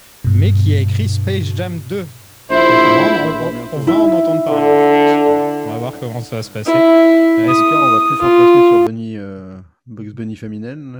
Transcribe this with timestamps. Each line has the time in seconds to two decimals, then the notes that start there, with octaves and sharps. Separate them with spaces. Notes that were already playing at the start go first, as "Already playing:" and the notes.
0.24 G2 B2
2.50 A#1 E4 C5
3.87 E4
4.50 D3
6.66 E4
7.48 D#6
8.21 F4